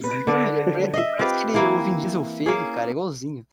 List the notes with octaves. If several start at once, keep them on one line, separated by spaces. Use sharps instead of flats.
B4
D3 D4
D#5 E5
C4 F4 G4 B4
E3 A#3 E4
A#3 C#4 G#4